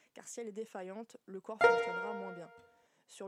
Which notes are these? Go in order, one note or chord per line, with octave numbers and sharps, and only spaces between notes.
A#4 F5